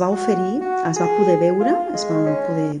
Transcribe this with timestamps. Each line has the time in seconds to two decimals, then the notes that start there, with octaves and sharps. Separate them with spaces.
0.12 F#4
0.61 F#4
0.97 G#4
1.60 F4
1.94 G#3
2.27 C#4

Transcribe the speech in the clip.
va oferir, es va poder veure, es va poder